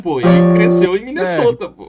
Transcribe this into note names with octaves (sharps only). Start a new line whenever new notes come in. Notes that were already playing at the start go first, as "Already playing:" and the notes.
F3 F4 G4 C#5 D5